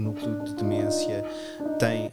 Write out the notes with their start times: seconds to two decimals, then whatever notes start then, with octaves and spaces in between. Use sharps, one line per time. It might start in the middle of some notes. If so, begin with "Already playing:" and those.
0.04 D4
0.22 D4
0.40 D4
0.57 F4
0.65 D#4
0.72 D4
0.79 D#4
1.60 D4
1.65 D#4
1.83 F4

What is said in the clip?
núcleo de demência, tem